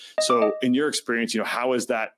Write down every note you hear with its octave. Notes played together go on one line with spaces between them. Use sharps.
D#5
D6
D#5